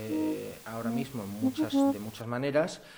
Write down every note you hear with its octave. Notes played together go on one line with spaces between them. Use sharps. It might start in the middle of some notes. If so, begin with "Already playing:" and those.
D#4
A#3
C4
D#4
C#4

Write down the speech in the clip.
ahora mismo en muchas, de muchas maneras.